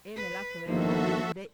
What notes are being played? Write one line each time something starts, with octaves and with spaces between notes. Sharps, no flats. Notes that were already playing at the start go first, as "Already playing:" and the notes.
B4
G1 D#3 F3 A#3 F#4 A4 E5